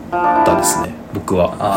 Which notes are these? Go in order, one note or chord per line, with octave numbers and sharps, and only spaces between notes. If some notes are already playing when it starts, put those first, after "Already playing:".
F3
D4
E4
G3